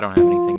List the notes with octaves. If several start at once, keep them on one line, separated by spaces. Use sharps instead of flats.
F4